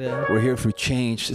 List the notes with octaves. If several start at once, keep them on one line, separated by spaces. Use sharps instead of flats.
A#4
C#5
D5
C#5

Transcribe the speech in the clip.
Yeah. We're here for change.